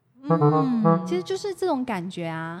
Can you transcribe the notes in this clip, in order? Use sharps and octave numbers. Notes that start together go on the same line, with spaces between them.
E3
D3
D#3
E3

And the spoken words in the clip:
嗯，其实就是这种感觉啊。